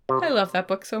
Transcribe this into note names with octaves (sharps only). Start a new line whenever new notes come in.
C3